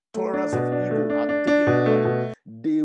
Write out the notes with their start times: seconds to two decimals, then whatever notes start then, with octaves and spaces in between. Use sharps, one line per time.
0.14 A3
0.34 D4
0.52 B2
0.72 D4
0.91 A3
1.10 D4
1.29 D4
1.47 D4
1.67 B2
1.86 A3
2.05 B2